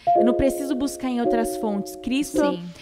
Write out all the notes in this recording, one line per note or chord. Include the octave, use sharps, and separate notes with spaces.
F5
F4 G#4 C5 D#5
D#4 F#4 C#5 F5
D#4 F#4 C5